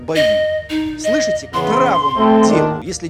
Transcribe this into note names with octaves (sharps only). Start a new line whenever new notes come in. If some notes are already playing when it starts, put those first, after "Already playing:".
D#5
D#4
D#5
C#3 E3 B3 C6
A3 C4
A#2 D#3 D4